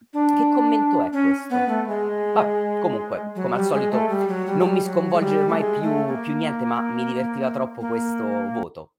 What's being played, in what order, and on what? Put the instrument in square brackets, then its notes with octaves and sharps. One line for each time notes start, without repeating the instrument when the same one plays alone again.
[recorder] D4
C#4
B3
A3
G#3
F#3
G3
G#3
A3
G3
F#3
G3
G#3
G3
F#3
G#3
G3
A3
G#3
A3
A#3
A#3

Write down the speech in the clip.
che commento è questo? Vabbè, comunque, come al solito, non mi sconvolge ormai più, più, niente, ma mi divertiva troppo questo voto.